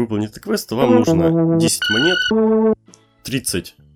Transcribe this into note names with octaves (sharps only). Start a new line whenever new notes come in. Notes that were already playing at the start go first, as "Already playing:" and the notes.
B3
E3
F#6
A3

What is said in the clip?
выполнить этот квест, вам нужно 10 монет, 30,